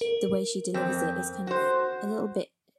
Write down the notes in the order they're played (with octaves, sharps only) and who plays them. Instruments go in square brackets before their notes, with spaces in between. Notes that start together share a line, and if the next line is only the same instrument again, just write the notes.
[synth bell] A#4
[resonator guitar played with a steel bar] F2 C4
F#4 C5